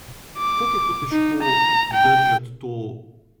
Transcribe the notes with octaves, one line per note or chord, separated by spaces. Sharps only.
D6
D#4
A#5
G5